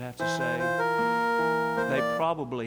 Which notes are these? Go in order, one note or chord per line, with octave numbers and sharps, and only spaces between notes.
E3 C5
C5
F4 C5
A#4
A#3
E3
A#3 C5
D5